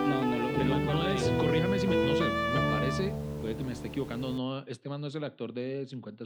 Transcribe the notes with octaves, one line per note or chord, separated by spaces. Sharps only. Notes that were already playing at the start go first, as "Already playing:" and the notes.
Already playing: D3 B3 D4 G4
A4
D2 D3 G3 D4
G4
E2 B2 B3 E4 B4
E2 E3 A3 B4
D5
D2 D3 A3 D4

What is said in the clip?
No, no, lo, no pero me acuerdo no es, corríjame si me, no sé, me parece, puede que me esté equivocando, no, este man no es el actor de 50